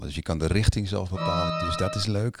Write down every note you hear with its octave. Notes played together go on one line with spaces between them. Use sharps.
E3 D#5 B5 E6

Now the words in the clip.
Dus je kan de richting zelf bepalen. Dus dat is leuk.